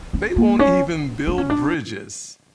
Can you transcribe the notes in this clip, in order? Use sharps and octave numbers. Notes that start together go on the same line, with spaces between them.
C#4
A#3
C#4
D4
C#4
D4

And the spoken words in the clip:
They won't even build bridges